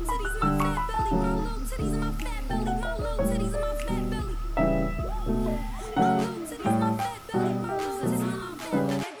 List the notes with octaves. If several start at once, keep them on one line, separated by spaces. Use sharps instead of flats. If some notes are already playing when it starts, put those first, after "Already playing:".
B5
F#6
D3 G3 E6
C#6
B5
A5
C#3 F#3 A3
D3 A3
B2 A3 G5
F#5
E5
D5
A2 G3 C#5
D5
B2 G3
C#3 E3 G3 E5
B2 A3
C#3 F#3 A3 F#5
A2 G3 G5
A5
G5
B2 G3 F#4
G4
B2 F#3 A3
C#3 G3 B4